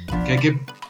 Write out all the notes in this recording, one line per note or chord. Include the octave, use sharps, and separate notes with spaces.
F3 B3 D4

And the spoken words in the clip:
que hay que